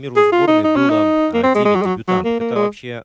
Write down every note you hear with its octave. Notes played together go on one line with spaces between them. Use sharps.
G#4
F4
D#4
D#4
C#4
D#4
A#3
C4
G#3
G#3
F#3
G#3
F#3
F#3
A#3
A#3
G#3